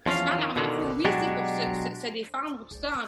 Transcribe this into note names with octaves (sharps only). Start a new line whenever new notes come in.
E2 F3 C#4 F4 F5
D#3
B2 D3 D#3
B2 F#3 G#3 D4 F#4 G4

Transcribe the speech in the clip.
Souvent, l'arme à feu, oui, c'est pour se, se- se défendre ou tout ça en